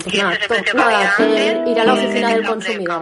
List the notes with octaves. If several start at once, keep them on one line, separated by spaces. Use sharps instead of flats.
A#4 C5 F5 G5 G#5 C6
B3 D4 E4 G#4 A#4
G#3 B3 D#4 G4 A#4 E5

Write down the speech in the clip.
Pues nada, este es to- el precio que nada, eh, antes ir a la oficina el del consumidor.